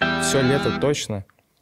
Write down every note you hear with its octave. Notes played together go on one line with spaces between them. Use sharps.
E2 G3 E5 G5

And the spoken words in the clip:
все лето точно.